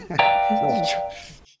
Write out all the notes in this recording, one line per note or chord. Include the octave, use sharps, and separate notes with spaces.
B4 D5 E5 F5 G5 A#5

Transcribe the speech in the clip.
no. y, yo,